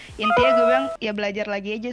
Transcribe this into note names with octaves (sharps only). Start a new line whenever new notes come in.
D#6
F5
B4
E5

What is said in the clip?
intinya gue bilang ya belajar lagi aja.